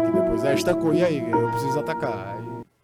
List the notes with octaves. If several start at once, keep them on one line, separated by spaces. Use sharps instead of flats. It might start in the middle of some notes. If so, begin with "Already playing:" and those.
Already playing: A#2 E4
F#3
A2
F3
A#2 A#4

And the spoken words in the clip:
que depois, é, estancou, e aí? Eu preciso atacar. Aí,